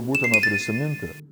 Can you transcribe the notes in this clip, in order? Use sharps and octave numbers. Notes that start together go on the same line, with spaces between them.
E7
C7
D#7
A6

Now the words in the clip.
būtina prisiminti,